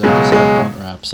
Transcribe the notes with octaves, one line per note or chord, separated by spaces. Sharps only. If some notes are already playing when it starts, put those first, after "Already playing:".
C#2 B2 F#3 G#3
G#3